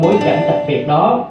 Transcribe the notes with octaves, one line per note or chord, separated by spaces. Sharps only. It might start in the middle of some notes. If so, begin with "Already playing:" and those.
D4
G4
D4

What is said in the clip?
bối cảnh đặc biệt đó.